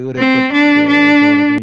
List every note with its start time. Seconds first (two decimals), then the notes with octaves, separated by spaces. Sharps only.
0.18 C4
0.52 D4
0.87 D4